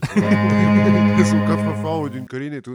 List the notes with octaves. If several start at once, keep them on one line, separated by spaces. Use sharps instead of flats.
G#2 G#3